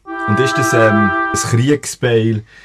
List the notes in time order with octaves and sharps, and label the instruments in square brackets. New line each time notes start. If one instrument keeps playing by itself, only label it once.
[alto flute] E4 [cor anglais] G4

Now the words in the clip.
Und ist das ähm, ein Kriegsbeil